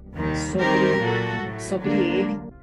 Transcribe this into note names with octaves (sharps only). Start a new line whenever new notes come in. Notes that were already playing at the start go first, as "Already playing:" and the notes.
D#2 D#3 G3
D#3 G3 C4 G4 A#4
A#2 F#3 A#3 F#4 A4
A2 F#3 A3
D3 F#3 A#3 D4